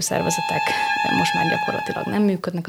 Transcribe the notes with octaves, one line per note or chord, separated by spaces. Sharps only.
G#5 A5